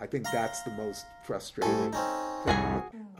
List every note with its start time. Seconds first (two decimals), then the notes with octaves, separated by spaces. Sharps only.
0.25 F5 A#5 C6
1.62 C2 A2 A4 G#5
1.93 C4 C#4 D#4
2.47 C2 F2 A2 F#4 G#4 G#5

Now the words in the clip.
I think that's the most frustrating thing with mm.